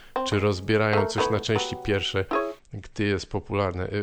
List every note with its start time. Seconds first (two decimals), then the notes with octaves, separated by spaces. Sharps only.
0.16 C4
0.32 G#3
0.93 A3 A#4
1.18 A3 B3 E4
1.55 F#3 B3 G4
2.31 E4 G#4 C#5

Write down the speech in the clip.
czy rozbierają coś na części pierwsze, gdy jest popularne.